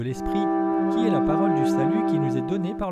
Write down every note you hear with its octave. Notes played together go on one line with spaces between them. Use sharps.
G3 E4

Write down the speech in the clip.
l'esprit, qui est la parole du salut qui nous est donnée par